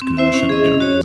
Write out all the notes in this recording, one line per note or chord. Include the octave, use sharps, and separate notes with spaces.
C4
E4 C5 E5
C#4
G#4 D#5
C#4
F#4 C#5